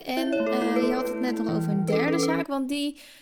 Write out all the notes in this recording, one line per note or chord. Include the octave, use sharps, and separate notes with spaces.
E4 E5
C#5
A3
A4
E4 A4
B4
A3
E4
E4
E3
E3
B4
C#4 A4
A4
C#4
B4